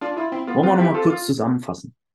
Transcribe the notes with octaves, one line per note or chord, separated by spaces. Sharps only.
D4 F4
E4 F4
C4 E4
B3 F4
C4 F4
E4 G4
F4 A4
F4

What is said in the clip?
Wollen wir nochmal kurz zusammenfassen.